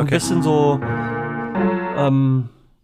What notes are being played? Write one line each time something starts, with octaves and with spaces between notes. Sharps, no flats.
E2 C3
D2 A#2
F#3 F4 A4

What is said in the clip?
okay. ein bisschen so, ähm,